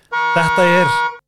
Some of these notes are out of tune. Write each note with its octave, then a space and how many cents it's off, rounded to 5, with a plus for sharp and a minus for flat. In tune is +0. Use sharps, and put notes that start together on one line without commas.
A#4 +40 C#6 +0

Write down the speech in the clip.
þetta er